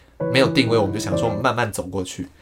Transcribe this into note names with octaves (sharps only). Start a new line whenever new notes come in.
E3 B4 C#5
E3
G#2
G#2
E2 C5 D5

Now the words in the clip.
没有定位，我们就想说，我们慢慢走过去。